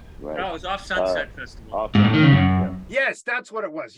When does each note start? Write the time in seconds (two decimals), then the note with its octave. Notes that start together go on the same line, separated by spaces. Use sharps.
1.95 G#2
2.04 A2
2.14 D#3
2.23 C#3
2.33 F#2